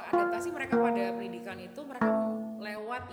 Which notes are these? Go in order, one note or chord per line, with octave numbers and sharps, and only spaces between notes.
F4
A#3
A3